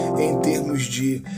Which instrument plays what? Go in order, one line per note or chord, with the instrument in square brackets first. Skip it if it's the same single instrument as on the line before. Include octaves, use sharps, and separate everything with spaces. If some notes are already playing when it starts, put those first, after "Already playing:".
Already playing: [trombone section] C2 C3 F3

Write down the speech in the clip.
em termos de